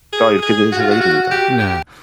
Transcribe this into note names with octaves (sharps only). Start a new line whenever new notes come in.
G#4
G#4
F#4
F4
F#4
F#4
G4
G4